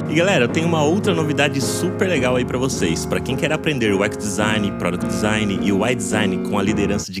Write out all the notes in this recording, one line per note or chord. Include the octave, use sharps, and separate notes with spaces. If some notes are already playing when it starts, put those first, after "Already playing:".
Already playing: G#1 F#2 D#3 F#3 A#3
G#1 F#2 D#3 F#3 A#3
A#1 G#2 F3 G#3 C4
A#1 G#2 F3 G#3 C4
D#2 C#3 F#3
D#2 C#3 F#3
F#2 C#3 G#3 C4
F#2 C#3 G#3 C4
C2 A#2 F3
C2 A#2 F3
C3 F#3 A#3
C3 F#3 A#3
D#2 C#3 F3 A#3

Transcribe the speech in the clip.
E galera, eu tenho uma outra novidade super legal aí para vocês. Para quem quer aprender UX design, product design e UI design com a liderança de